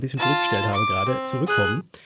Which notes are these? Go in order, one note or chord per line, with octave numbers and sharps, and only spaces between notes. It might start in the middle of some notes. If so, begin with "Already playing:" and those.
F4 A5
D6
C4
G#4 F#6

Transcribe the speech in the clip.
bisschen zurückgestellt habe gerade, zurückkommen.